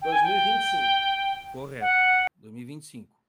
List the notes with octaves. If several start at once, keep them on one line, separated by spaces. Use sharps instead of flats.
G5
G#5
G5
F#5